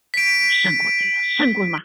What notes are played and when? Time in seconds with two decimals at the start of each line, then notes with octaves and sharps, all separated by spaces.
0.14 B6 D7